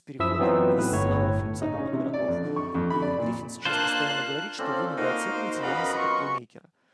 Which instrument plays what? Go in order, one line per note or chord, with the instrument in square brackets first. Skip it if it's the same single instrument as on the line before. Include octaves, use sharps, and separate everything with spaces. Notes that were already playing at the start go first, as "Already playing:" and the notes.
[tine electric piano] F#2 F3 E4 E5 D#6 E6
E3 F#3 B3 C4 D#4 F4
A2 A3 B4
G1 A2 E4 C#5
[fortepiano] D#4
C#4
C3
D5
F2
D3
C#6
F2
B5
D5
A#2
[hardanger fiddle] A#3 A5 [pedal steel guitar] D4 F4 C5 [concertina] F5 [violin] F#6
[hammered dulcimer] C4 F4 [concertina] C#4 A4 D5
[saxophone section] A#3 D#4 [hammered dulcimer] F#4 [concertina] A#4 F5 [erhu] C5
[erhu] C5
[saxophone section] F#2 B3 D#5 [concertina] F5 F#5 A#5 [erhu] B5
[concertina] F4 [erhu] C#6